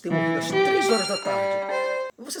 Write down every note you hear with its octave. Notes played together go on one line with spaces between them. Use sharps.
E3
G4
F6
G3
C5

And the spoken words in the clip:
ter morrido às três horas da tarde, você